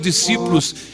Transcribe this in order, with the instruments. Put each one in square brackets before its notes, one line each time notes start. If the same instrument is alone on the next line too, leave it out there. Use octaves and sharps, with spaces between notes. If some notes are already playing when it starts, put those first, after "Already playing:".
[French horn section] F3 A#3 F4